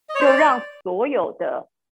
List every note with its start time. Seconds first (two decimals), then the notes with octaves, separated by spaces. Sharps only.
0.09 D#5
0.15 C#5
0.20 C5
0.26 D5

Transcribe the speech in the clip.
就让所有的